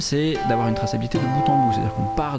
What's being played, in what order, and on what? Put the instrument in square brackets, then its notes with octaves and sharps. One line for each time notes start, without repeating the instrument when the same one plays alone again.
[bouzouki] G3
[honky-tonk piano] A2 [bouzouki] C4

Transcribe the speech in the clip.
c'est d'avoir une traçabilité de bout en bout. C'est-à-dire qu'on part